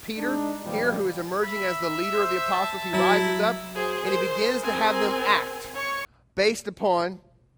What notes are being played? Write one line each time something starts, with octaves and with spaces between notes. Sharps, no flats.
G#3 D4 D#4
D#2 B2 F3 G3
E5 B5
C5
A5
F#3 E4
F#3 G#4 C5
G#4 A#4 C5
C4 G#5
C#5 C#6